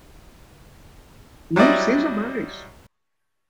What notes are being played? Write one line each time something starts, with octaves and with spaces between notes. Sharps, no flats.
F#3 G3 E4 D5 D#5